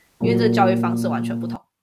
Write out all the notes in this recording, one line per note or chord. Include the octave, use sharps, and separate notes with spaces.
A#2 F#3 A#3